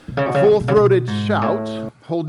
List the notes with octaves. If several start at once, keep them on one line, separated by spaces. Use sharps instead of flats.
B2
C#3
B2
C#3
B2
C#3
B2
C#3
B2
G#2
A2